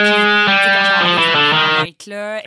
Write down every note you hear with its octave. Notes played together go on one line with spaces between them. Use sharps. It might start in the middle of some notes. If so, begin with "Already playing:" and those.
Already playing: G#3
G3
F3
E3
D3
D#3